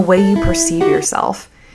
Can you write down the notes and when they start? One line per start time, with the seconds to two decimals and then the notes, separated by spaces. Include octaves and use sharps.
0.17 A4
0.36 E4
0.81 F#4 G4 F#5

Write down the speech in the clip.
way you perceive yourself?